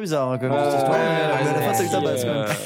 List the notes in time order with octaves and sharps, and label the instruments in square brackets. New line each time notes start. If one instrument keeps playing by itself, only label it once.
[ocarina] E5
E5
[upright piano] F4 A4 [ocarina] F5
[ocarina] G5
[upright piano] G4 B4
A4 C5